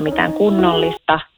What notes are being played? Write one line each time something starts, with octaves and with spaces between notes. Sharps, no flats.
C#4
D#4
E4
F#4
G#4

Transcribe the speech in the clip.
mitään kunnollista,